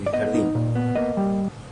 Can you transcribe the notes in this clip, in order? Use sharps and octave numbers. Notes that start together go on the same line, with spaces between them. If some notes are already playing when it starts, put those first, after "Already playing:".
D5
B3 D#5
D#4
A#2
B3
A#3 D#5
G3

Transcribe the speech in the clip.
el jardín.